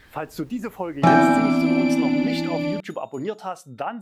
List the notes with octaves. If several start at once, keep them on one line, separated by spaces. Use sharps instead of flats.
E3 B3 C4 D4 E4 G5 D7